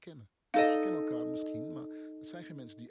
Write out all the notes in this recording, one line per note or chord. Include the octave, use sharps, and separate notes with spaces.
D#4 A4 D#5 F5